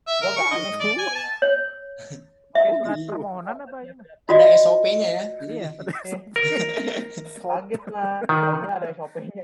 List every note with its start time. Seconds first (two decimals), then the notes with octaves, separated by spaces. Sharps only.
0.07 E5
0.22 A#4
0.37 C#6
0.51 D#5
0.80 D5
0.98 G#5
1.15 A5
1.42 C#5
2.55 E5
4.29 F4 F#4 D5 D#5
6.36 A#4
8.29 D#3